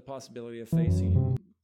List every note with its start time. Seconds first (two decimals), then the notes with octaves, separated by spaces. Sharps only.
0.72 E3
0.87 F#2
1.16 C3